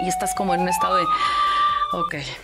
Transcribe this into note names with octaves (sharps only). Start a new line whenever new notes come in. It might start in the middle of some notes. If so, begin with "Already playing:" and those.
Already playing: F#5
G5
G#5
A5
D6
D#6
D#6
D6